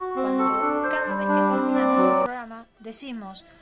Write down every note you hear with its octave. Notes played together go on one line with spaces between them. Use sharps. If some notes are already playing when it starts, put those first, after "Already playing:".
Already playing: F#4
C4
A4
D4
C5
G3
D4
C4
D5
F#3